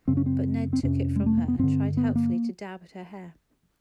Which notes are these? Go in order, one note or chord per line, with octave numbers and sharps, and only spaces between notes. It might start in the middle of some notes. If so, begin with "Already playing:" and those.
F#2 C#3 C4
C#4
C4
C4
F2 C3 C#4
G#3
A3
A#3
B3
G2 D3 C4
B3
A#3